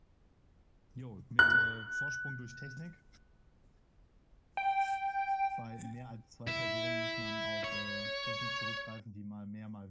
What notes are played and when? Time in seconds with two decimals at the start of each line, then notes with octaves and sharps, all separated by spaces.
1.39 F#6
4.57 G5
6.47 E4
7.64 C#5